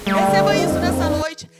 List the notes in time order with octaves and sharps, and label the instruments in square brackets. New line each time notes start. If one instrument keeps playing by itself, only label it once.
[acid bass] G3 [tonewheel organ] A3
[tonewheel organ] D3
[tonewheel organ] C4 [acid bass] D#4
[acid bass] F4
[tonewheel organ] F2 [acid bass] D#4
[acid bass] A#3
[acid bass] C4 [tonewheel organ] D#4
[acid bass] D4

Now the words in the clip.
Receba isso nessa noite.